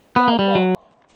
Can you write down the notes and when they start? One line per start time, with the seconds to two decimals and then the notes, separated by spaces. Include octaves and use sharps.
0.16 B3
0.28 A#3
0.39 G3
0.55 F#3